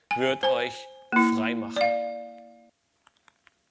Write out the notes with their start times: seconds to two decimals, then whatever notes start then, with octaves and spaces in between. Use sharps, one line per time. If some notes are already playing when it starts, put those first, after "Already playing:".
0.11 G#5
0.43 C5 G#5
1.12 A#3 E4
1.76 D5 F5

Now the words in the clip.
wird euch frei machen.